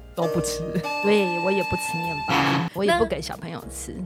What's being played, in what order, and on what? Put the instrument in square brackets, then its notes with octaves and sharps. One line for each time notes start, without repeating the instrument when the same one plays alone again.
[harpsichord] D#3 D4
[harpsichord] D4 [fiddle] A5
[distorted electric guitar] C#3 E3 [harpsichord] F4 F#4 G5